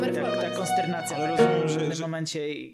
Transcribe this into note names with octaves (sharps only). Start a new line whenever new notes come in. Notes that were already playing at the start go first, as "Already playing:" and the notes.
Already playing: A#2 F#3 B3 F#4
D#5
F#5
F#5
D#3 A#3 C#4 F#4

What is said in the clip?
Performance. tak ta konsternacja Ale taka rozumiem, że- w pewnym że- momencie